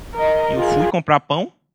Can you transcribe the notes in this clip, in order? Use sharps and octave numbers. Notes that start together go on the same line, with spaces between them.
A#4 D#5
F4 G#4